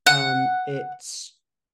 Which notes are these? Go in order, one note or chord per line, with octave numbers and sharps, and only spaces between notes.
F#5